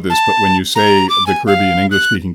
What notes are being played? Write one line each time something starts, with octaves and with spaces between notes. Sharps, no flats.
A5
A#5
D6
G#5
F5
F#6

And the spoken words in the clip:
this, but when you say the Caribbean, English speaking